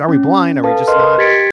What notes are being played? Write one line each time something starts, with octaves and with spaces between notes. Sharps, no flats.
C#4
A4 B4 F5 A5
A#4 B4 D#5 C6 F6
G4 G#6 A6 B6 C#7 D7